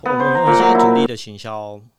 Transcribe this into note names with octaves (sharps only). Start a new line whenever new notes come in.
B3
C5
A#5
A#2
F#3
E4